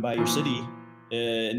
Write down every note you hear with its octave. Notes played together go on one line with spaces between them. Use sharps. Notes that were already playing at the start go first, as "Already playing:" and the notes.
A#2 E3 F3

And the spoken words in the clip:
by your city uh, in